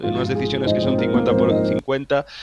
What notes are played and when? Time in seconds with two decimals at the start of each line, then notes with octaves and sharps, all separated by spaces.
0.03 G#2 F3 F4
0.25 F4
0.35 G#4
0.61 C5
0.67 G#2 F3 D#4 D#5
0.82 C4 C5
0.98 A#3 A#4
1.14 A#3 A#4
1.30 G#2 F3 C4 C5
1.51 D#4 D#5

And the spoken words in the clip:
En unas decisiones que son 50 por 50